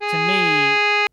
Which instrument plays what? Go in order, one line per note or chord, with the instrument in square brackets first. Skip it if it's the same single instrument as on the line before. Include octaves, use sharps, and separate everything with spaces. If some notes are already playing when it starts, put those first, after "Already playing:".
[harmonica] G#4